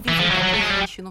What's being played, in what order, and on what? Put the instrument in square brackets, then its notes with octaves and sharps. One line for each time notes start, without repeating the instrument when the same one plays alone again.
[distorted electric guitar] E3
F3
F#3
F#3
A3
G#3
G3